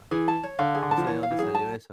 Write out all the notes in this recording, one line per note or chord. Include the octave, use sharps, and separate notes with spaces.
E3 G#4
A5
C#5
D3 F5
G#4
D3
A5
F3
E3 C#5
F5
E3
F#3 G#4
A5